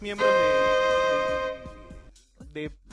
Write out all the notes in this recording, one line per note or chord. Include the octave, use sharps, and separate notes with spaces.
C5 D#5